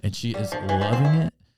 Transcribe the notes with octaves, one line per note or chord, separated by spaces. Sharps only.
G3
F3
E3
F3
C4
E4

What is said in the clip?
and she is loving it.